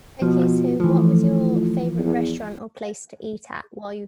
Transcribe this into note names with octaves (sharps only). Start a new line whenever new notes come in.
B2 F3
E3 F3 A3
E2